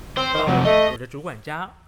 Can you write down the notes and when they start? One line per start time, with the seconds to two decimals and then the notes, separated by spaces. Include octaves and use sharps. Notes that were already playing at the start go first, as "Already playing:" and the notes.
0.18 C4 C5
0.34 D#3
0.48 F2 C3 F#3
0.65 A3 D#5